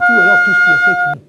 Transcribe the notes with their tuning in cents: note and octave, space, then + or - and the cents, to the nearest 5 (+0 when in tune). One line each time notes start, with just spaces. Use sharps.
F5 +35